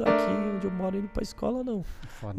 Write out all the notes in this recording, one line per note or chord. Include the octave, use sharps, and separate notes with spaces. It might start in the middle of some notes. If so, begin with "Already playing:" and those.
A3 D4 A#4 D5